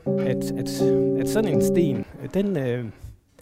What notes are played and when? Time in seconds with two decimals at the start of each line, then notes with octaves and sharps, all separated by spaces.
0.06 C#3 G3 C#4 G4
0.79 C#3 G3 C#4 G4
1.52 C#3 G3 C#4 G4